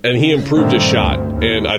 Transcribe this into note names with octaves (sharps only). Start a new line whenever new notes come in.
C#3
G2 A#2 D3 D#3 A3 C4
D2
D#2